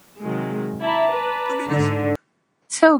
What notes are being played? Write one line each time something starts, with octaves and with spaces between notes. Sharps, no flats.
C3 D#3 F#3 G#3
E4 D5 A5 A#5
B4
G#2 D3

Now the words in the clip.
So